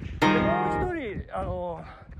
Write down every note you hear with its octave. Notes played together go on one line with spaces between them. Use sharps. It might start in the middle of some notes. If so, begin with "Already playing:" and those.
D#3 F3 G3 D#4 G#4 A#4 D#5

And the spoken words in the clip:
でもう一人あの